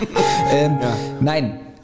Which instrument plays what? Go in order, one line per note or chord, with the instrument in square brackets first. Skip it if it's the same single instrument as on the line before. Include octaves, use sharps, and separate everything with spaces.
[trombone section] C#3 [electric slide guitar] G#4 G#5 A5 [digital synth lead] A#4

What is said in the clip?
Ähm, Ja. Nein,